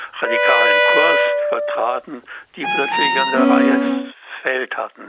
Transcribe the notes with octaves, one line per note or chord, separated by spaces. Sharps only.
B4 D5
G#5
A#5
B3 C#4